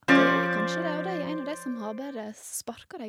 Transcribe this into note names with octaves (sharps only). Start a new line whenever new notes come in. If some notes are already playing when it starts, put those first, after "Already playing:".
F3 C#4 C5 D5 D6